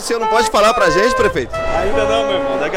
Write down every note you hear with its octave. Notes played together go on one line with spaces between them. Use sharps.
A4
D#6
C5
E5
C#4